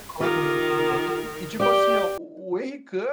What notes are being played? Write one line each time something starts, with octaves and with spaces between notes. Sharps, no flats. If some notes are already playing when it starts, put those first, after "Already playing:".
D#3 F4 G4 A#4
G4 D5 G5